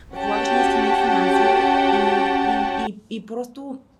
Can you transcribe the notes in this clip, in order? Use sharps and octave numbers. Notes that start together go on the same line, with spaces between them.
C#4 F#4 G4 F#5 G5 A5